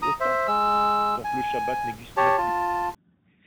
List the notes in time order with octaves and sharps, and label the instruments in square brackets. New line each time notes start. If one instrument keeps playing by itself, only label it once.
[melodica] A#5 D#6
C5 E5
G#3 E6
G#5
G4 C#5 A5
F4 A5